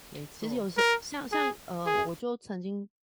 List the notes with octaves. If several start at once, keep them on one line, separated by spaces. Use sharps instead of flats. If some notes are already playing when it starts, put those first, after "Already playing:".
A#4
G#4
G#4